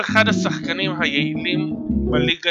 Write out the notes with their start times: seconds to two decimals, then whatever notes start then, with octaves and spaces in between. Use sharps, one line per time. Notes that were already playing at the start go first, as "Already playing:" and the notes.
0.09 G#2
0.27 F#3 A3 E4
0.45 D#3
0.63 A3 C#4
0.81 D#3
0.99 A3 C#4
1.17 D#3
1.35 A3 D#4
1.52 D#3
1.71 A3 D#4
1.89 C#2
2.07 C#3 E3 B3 F#4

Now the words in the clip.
אחד השחקנים היעילים בליגה